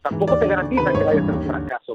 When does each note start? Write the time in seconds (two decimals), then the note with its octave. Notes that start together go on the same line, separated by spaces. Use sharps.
0.11 G#2 E3
0.28 D#2 D5
0.44 D3
0.61 D2
0.77 C3 D#3 B4
0.86 C5
0.95 G#1 C#5
1.12 G2 E3
1.28 D#2
1.45 D3